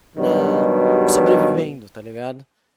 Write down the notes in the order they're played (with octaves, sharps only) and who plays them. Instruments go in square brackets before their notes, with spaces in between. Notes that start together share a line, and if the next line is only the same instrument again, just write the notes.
[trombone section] G2 B2 D#3 F#3 G3